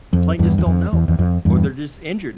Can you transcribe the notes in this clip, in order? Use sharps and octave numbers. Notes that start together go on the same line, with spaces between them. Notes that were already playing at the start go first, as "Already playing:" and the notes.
F2
E2 G2
E2
F2
E2
E2
F2
E2 G2